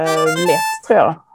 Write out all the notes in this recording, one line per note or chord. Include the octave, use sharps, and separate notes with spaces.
G4
D5
F5
C5
A5